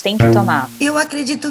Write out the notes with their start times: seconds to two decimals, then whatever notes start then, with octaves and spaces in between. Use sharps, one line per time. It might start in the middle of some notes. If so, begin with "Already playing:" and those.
0.20 A#2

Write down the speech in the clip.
têm que tomar? Eu acredito